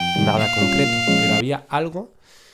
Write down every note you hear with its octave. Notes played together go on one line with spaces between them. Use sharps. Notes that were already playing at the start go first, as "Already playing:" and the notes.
Already playing: F2 G5
C3 D#3 G3
A#2 F5
G3 C#4 F4
A#2
F3 G#3 C#4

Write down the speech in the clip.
nada concreto. Pero había algo